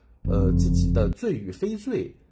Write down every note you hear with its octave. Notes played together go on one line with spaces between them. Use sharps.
F#1 F2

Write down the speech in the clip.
呃，自己的罪与非罪